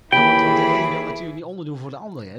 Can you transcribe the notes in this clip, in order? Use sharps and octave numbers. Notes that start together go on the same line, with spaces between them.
D#2 E3 E4 G4 G#4 G5 B5